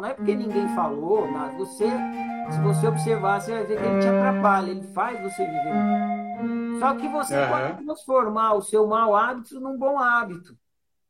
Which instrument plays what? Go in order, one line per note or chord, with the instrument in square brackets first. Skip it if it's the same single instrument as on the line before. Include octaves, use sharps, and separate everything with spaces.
[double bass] G#3
[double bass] A#3 [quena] G#5
[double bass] C4 [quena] A#5
[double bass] A#3 [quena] G#5
[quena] G5
[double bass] A#3 [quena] G5
[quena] F5
[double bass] D#3 [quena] G5
[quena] F5
G#5
G5
F5
C5
[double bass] G3 [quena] D5
[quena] F5
[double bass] G#3
A#3
[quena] G5
G#5